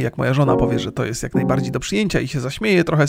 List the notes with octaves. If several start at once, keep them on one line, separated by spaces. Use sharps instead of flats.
A#3 C#4 F#4 A#4 C#5
C#3 F#3 C4